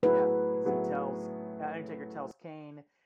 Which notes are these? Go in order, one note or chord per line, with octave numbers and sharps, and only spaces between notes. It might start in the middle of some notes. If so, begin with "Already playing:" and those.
A2 F#3 B3 E4 G#4 B4
A2 F#3 B3 E4 G#4